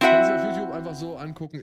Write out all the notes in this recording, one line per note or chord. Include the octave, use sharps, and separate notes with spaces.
C4 E4 F#4 E5 F#5